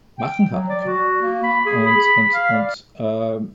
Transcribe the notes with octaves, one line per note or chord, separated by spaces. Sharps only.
G5
F#3
D5
F#4
A#3
B5
G#4
B5
F5
D5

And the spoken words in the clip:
machen haben können. Und, und, und äh,